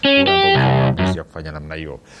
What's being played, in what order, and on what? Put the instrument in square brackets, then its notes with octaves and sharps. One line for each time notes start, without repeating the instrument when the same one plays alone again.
[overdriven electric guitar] C#4
G4
C2
F#2